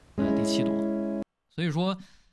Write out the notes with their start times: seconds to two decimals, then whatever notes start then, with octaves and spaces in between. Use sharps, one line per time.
0.18 G#3 C#4 E4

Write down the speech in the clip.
呃第七多，所以说